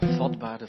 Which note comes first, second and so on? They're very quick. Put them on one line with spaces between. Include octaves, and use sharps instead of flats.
F3 E3 B3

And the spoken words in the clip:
vatbaarder